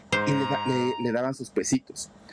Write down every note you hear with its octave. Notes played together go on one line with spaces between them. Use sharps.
G#2 C5 A#5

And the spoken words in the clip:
y le, le daban sus pesitos.